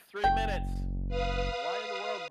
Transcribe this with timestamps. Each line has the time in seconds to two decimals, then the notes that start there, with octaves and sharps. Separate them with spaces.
0.24 F#1 G5
1.09 B4 F5 D#6